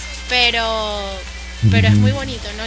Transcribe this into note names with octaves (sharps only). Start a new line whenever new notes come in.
A2
F#2
G#2
F#2
G#2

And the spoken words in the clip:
Pero, pero es muy bonito, ¿no?